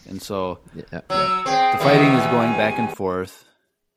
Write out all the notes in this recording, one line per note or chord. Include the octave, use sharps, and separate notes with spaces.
F#3 E6
C4 G#4 G5
E2 D#3 G3 E5
G#5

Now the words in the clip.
And so yeah yeah the fighting is going back and forth